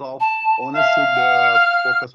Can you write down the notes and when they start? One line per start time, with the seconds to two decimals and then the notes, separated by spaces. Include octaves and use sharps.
0.20 A5
0.75 E5 F5
1.15 F#5
1.53 F6